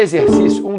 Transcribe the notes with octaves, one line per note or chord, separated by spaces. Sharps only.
A3 D4 G4 G#4